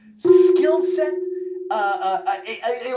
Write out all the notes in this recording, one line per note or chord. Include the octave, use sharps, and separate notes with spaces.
F4 F#4